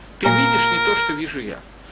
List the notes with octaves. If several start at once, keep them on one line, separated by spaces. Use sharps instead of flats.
A#2 A#4 A#5